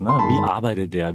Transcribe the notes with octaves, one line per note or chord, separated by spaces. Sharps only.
C6
G2 D#3 G#3 A5 B5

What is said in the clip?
Ne? Wie arbeitet der?